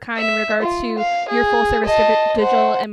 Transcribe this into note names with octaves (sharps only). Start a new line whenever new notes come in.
E5
F4
F5
G#4
D#5 A5
C5 F#5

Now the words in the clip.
kind in regards to your full service digital and